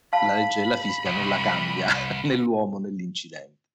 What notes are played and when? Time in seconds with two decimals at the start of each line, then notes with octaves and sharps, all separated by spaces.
0.13 F5 A5 B5
1.06 C2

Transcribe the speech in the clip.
la legge della fisica non la cambia nell'uomo nell'incidente.